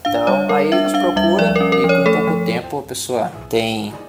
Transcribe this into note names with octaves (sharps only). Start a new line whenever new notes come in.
D4 F5
G3 C#5
G3 A#4
D4 E5
D4 F5
G3 E5
F3 D5
C#4 A#4
A#4
F3
C#5
A3 A4
F3